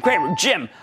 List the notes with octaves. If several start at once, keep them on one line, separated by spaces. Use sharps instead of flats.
A5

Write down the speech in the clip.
Cramer. Jim,